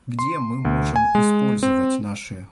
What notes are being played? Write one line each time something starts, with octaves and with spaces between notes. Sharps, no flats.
C6
D2
G#5
G#3
C4